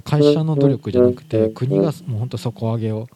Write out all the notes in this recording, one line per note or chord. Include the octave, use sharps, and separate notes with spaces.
D3
C#3
B2
A2
G2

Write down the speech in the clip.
会社の努力じゃなくて国がもう本当底上げを。